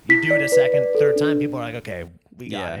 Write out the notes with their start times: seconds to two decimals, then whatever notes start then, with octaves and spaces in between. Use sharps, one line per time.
0.09 E4 B6
0.30 D5
0.52 B4
0.73 D5
0.95 A4
1.16 D4